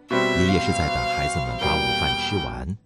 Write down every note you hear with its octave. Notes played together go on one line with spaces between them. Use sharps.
B2 G3 C4 E5
F5
E2 B2 G3 A#3 G5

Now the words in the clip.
爷爷是在等孩子们把午饭吃完，